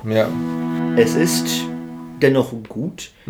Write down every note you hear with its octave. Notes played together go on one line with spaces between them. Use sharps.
E3 B3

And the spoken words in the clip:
Ja. Es ist dennoch gut.